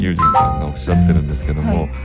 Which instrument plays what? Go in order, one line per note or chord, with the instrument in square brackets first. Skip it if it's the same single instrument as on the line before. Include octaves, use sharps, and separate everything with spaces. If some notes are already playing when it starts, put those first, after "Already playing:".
[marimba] C6 E6
C5 G5 A#5 D#6
F2 F3